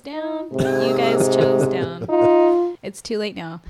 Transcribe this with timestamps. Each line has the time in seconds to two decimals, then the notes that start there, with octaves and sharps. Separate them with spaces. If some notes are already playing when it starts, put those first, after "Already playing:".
0.14 D#4
0.52 G#2 C3
2.09 D#4 F4